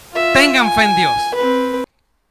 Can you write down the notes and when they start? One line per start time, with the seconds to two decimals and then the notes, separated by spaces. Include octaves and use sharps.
0.13 F4 E5
0.63 G#5
1.34 C4 B4